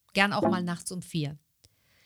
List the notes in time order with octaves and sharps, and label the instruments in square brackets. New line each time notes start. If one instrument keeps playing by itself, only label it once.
[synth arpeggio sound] A2 F3 A3 C#4 F4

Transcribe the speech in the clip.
Gern auch mal nachts um vier.